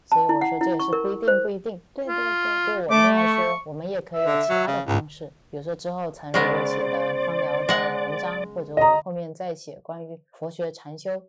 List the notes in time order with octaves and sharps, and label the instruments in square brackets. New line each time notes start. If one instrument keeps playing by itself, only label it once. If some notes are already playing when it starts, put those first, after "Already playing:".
[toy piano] A5
E4
F#5
E4
C#6
A#4
C5
[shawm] F4
[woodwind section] A3 [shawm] D6
[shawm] C#6
[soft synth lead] E5
[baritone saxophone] D3
F#3
C#3
[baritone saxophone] C#2 [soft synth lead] G#2
[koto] C#3 G#3 B3 [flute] C5 [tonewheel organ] D5
[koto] G#3 F#5
[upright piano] D#5 A#5 [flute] D#6